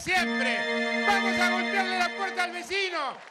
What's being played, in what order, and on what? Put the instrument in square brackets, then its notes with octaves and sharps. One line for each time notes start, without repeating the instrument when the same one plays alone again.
[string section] A#3 D#5 A6 C7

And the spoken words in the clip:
siempre. Vamos a golpearle la puerta al vecino